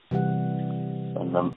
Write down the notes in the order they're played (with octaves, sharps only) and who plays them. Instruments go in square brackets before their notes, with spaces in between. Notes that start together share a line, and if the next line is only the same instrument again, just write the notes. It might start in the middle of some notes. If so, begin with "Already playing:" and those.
[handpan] C3 E3 G3 F#5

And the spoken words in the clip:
een